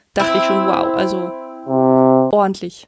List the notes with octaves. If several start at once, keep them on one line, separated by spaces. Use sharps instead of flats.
C4 E4
C3